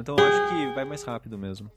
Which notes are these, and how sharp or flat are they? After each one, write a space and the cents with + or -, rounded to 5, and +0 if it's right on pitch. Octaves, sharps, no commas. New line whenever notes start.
G#4 -25 G5 -30